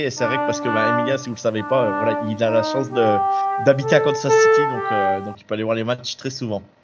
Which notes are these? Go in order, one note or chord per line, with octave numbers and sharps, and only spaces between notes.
D4
D4
D4
D#4
G4
A4
A4
G4